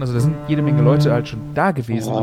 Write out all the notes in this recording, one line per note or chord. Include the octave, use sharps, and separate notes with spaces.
D3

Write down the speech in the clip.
Also da sind jede Menge Leute halt schon da gewesen Oh.